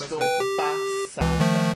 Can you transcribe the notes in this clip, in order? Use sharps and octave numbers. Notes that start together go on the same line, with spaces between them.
B4 G5
G4
C#2 E3
D#3 F3 A3